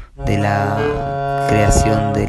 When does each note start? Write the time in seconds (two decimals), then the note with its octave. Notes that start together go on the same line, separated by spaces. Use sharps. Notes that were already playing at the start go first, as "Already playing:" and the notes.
0.18 C#3
0.40 C#3
0.63 C#3
0.76 D3
0.90 C#3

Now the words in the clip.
de la creación de